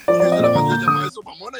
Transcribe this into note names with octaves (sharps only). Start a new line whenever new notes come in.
F3 D5
C4 D5
D#5
A#2 D5
D3 A#5
A#3 G6
D3 D#6